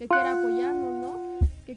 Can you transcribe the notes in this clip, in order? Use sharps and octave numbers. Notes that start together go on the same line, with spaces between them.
F4 F#5